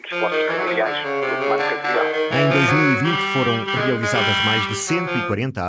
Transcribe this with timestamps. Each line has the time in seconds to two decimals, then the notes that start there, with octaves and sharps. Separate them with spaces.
0.12 F3
0.31 D#3
0.49 E3
0.58 F#3
0.67 F3
0.85 D3
1.04 C#3
1.22 C3
1.40 C#3
1.59 D3
1.84 D3
1.95 D#3
2.13 D#3
2.31 E3
2.50 F3
2.68 F#3
3.04 G3
3.67 G3
3.77 G#3
4.02 G#3
4.14 G3
4.88 F#3
5.06 F3